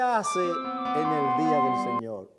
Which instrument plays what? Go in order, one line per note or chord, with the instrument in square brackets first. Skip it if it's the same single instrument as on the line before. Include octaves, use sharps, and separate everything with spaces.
[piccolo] D6
[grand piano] C4
[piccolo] E6
[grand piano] B3
[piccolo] D6
[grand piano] B3
[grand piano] B3 [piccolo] C6
[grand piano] B3
B3
G3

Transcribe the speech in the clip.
hace en el día del Señor